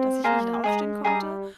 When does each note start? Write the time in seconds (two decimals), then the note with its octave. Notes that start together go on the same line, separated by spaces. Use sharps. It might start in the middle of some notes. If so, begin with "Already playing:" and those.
Already playing: C4
0.24 A#3 G#4 C5 F5 A#5
0.64 G#3 G#4 D#5 A#5 D#6
1.04 G3 G#4 D#5 A#5 D#6